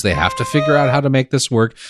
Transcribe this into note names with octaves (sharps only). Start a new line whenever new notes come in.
C5
D#5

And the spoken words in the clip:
They have to figure out how to make this work.